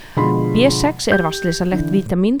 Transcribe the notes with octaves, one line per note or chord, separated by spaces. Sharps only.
B2 D3 F3 G#3 B5 C6
G4 G6
D3 E3